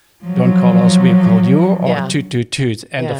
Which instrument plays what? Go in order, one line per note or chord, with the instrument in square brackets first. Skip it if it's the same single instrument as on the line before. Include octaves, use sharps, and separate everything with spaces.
[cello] F3 F#3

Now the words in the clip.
don't call us, we'll call you, or Yeah. toot toot toot, end Yeah.